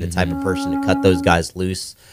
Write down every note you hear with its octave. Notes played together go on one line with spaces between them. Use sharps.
C#4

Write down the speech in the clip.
the type Mm-hmm. of person to cut those guys loose